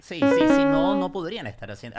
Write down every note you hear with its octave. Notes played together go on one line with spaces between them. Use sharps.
C#4
B4
D#4
C#4